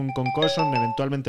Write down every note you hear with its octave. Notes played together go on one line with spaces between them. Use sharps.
G5
G5
C#5
A5
A5